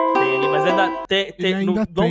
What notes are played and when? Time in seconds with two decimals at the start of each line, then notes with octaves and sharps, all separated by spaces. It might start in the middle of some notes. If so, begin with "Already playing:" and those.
Already playing: E4 C5
0.15 G4
0.43 C5
0.69 E4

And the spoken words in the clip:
Tem ali, mas ainda, tem, tem- ainda não, não tem.